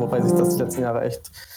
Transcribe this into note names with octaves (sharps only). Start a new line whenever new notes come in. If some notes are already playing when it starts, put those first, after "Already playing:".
Already playing: D3 G3
F3 G3 D4
F2